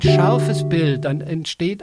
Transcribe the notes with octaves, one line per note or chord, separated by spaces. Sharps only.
D3 F#4 G4 E5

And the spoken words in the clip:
scharfes Bild, dann entsteht